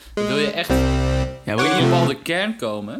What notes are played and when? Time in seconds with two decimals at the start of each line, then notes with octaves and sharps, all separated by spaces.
0.17 G#3
0.70 C2 G3 C4
1.58 C#5 F#5 D6
1.80 C3 F3 A3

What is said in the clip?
Dan wil je echt Ja, tot wil een je... bepaalde kern komen.